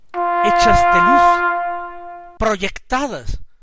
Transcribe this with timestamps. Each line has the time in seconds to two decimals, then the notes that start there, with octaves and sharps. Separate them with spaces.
0.16 F4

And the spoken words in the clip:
hechas de luz, proyectadas